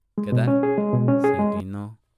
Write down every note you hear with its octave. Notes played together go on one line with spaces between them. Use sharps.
G#3
B2
C#4
G#4
G#3
B2
C#4
G#4
G#3